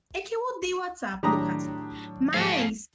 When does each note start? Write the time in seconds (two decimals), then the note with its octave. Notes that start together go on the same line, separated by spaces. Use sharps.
1.23 A2 D#3 F#3 D4 G4 C#5 A#5 D#6
2.34 G#2 F3 F5 G#5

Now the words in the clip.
É que eu odeio o WhatsApp, no caso. Mas